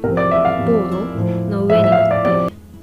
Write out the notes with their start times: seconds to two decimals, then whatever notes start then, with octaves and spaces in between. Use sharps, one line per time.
0.04 C3 F3 A#4
0.17 D5
0.31 E5
0.45 F5
0.58 C3 F3
1.14 A2 F3
1.70 A2 F3 E5
1.84 E5
1.92 F5
1.97 E5
2.11 D5
2.25 C3 F3 D5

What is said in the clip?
ボードの上に乗って